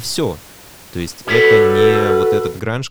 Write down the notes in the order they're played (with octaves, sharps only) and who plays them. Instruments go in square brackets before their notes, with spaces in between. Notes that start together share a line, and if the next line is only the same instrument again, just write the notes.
[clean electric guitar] G3 C#5 E5 [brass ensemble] F#4 B4 [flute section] A4